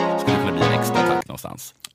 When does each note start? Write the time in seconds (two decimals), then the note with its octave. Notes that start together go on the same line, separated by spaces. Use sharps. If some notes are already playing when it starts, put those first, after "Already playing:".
Already playing: F3 G#3 C#4 A#5
0.27 B2 G#3 C#4
0.61 A#2 G#3 B3 C#5
0.95 F3 B3 A#4